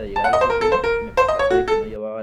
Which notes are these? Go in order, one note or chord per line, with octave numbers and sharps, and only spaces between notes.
A5
F#5
D#5
C5
A#4
A4
C5
A#4
C5
D#5
C#5
F#4
A4